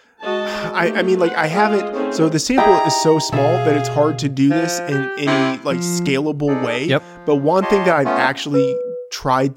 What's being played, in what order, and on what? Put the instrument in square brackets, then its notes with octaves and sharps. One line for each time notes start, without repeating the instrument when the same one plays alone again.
[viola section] G#3 F#4 D#5 A5
A3 A#3 D#4 G4
B4 C5 F#5
G#3 F4 G#4 D#5 F5
A3 C4 C#4 D#4 G#4 C5
[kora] D#4 E4 G#4 [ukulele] G4 [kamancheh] A#5
[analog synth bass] B2 [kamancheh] G#4 F5 [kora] A4 E5
[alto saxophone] F3
G4
[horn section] C3 [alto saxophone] E4
[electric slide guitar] F3
[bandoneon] D#4 G#4 A4 D5
F3
F4 G4 C#5 D#5 A5 C6
A3 B3 C#4 F4
[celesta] B4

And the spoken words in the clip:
I, I mean like I haven't so the sample is so small that it's hard to do this in any like scalable way. Yep. But one thing that I've actually tried